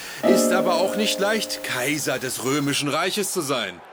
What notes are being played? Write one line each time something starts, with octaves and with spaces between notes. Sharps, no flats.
A#3 B3 D4 F#4 G#4 C5 D#5 E5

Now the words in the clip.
Ist aber auch nicht leicht, Kaiser des römischen Reiches zu sein.